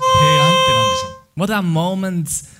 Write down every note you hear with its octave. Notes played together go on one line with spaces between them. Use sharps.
C5